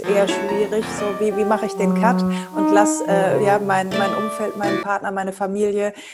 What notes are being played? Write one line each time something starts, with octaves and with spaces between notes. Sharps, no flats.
F3 F#3 A3
E4 F#4 C#5 A5
F2 A#5
D2 A#2
D5 D#5 D6
G4
F#3
D#4
F3
C#3
A3 D5 E5
E4 F#4 D5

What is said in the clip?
eher schwierig, so wie, wie mache ich den Cut und lass äh, ja mein, mein Umfeld, meinen Partner, meine Familie